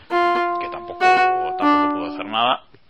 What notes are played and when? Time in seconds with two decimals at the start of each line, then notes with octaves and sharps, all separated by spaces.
0.11 F4
1.01 F#4
1.62 D4